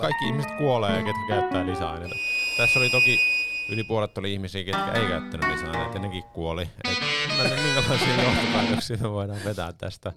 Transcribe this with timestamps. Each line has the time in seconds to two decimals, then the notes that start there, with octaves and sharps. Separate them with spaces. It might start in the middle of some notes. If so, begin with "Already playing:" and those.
0.11 A#5
0.24 A3
0.43 D#5
0.89 A3
1.06 B5
1.32 F#4
1.51 C#4
1.69 G4
2.11 D#7 F7
4.73 G3
4.95 B3
5.42 F#4
5.73 A#2
6.85 B3
7.02 D3
7.30 D#5
7.58 B4
7.94 F3 A4
8.18 E2 A#2